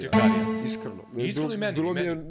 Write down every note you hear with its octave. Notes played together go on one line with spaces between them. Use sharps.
A3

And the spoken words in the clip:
Protiv Karija. Iskreno. Iskreno i meni, Bilo i mi je meni.